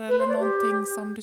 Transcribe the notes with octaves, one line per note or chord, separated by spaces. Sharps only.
B4
C5
D5
G4